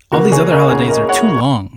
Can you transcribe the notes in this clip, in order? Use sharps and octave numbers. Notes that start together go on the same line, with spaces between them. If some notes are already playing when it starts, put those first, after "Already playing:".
C#2 C#3 A#3 F#4 A#4
G#4 C#5
A#4 D#5
C#2 C#3 A#3 G#4 C#5
A#4 D#5
C#5 F#5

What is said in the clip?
All these other holidays are too long.